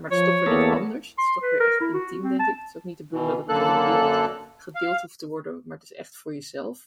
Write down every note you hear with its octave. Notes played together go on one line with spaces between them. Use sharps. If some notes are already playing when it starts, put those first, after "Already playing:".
F3 C#5
E2 A#3 B3 A4
C6
B4
A#4
E4
F#4
C4
A5
B2 E3
F#2 D3 A#3 A4 F#6
F5